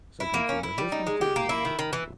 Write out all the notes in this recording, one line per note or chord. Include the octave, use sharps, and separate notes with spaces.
E4
A#3
C#4
E4
G3
D#4
G#3
G4
A#3
E4
D#3
D#3
E3